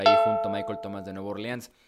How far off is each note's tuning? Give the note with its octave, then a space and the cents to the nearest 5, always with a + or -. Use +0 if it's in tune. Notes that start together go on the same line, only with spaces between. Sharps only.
A4 +0 E5 +45